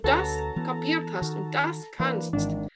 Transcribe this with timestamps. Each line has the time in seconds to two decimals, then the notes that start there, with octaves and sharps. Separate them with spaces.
0.04 D2 C#4 F#4 A4 B4 A5 A#5
0.56 E3 B3
1.22 D#3 F#4
2.00 E3 A#3 D4 B4
2.33 G#1 D#3 D4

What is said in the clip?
das kapiert hast und das kannst,